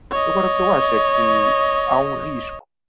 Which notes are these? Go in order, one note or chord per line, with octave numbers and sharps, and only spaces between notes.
C#5 D#5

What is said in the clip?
Agora, o que eu acho é que há um risco